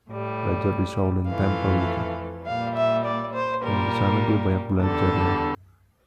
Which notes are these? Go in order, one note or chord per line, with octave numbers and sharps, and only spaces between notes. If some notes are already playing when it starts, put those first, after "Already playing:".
A2 G3
F2 E3 A3 F5
A#2 G3 F5
E5
D5
C5
A#2 G3 A#4
E2 D3 G3 A4